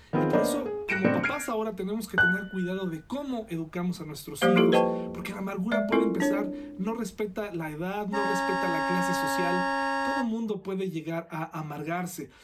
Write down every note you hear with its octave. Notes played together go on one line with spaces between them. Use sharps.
D#3 B3 C4 F4 G#4
A#3 B3 D4 C5 C#5 D#5
G#4
F#6 A#6 C#7 D7 E7
B2 A3 C4 D4 C#7
F6 G#6 C7 D7
F#6
F3 G3 A#3 G4 C5 F5
A#3 E4 F4 G4 A4
B4 C5 D#5 G5 A5 C#6
G#3 D5 E5
C4 E4 F4 A4 A#4
D4 C#5
C#4 A#5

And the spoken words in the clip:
y por eso, como papás ahora tenemos que tener cuidado de cómo educamos a nuestros hijos, porque la amargura puede empezar, no respeta la edad, no respeta la clase social, todo mundo puede llegar a amargarse.